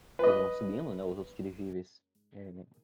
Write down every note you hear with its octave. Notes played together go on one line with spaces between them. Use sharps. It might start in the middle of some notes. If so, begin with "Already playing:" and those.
B4 D#5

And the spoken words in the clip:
vocês vão subindo, né? Os outros dirigíveis é,